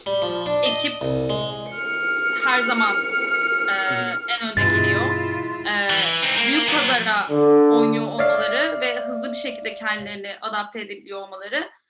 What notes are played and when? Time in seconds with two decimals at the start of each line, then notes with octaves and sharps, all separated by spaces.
0.06 G3
0.22 F3
0.46 D4
0.66 D#5
1.01 C2
1.30 G#3
1.72 F6 C#7
4.57 G2 B2 E3 G#3 E4 F4 A6
5.90 E3
6.22 C4 D#4
6.37 A#3
6.69 F#3 B3
7.29 D3
8.18 C#5 D5 E5 F5